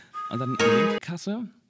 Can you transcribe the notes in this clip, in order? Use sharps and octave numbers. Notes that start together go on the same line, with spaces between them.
D#6
G#3 D#4 G#4 A#4 B4 C#5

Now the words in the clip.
Und dann Linkkasse,